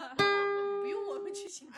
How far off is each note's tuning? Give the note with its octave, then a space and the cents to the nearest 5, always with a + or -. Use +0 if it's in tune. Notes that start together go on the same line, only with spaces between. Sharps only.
G4 +45